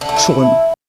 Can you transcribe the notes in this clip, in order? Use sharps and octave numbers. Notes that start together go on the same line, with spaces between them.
D3
A3
E4